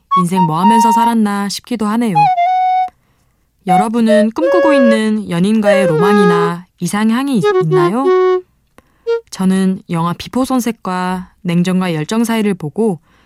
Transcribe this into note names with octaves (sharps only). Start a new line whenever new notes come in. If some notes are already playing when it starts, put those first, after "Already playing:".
C#6
A#5
A#5
G#5
F#5
F5
F#5
F#5
D#5
C5
C#5
D#5
C#5
C5
A#4
G#4
G#4
F#4
F#4
F4
F#4
A#4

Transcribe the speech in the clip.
인생 뭐 하면서 살았나 싶기도 하네요. 여러분은 꿈꾸고 있는 연인과의 로망이나 이상향이 있나요? 저는 영화 비포 선셋과 냉정과 열정 사이를 보고